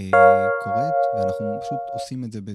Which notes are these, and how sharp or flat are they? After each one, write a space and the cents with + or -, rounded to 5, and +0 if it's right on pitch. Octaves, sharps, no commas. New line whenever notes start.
A#4 +10 C#5 +0 F5 +0